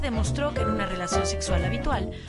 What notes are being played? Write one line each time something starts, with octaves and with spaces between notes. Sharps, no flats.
B2 C5 C#5 E6
G4 D5
C#5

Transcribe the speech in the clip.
demostró que en una relación sexual habitual,